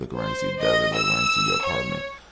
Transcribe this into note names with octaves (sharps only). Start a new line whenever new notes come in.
C5
D#5
E6
C#5